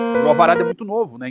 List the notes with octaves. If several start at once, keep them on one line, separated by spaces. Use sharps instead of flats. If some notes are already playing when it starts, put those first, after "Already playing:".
Already playing: A#3 C5
B4
A#4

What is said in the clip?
E o Alvarado é muito novo, né?